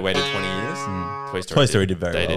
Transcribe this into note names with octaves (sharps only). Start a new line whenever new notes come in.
C#3